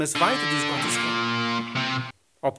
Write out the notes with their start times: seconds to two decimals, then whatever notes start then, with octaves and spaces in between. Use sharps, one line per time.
0.15 D3
0.76 C3
0.85 A#2
1.76 C3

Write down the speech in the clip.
es weiter, dieses Gottes Wort. Ob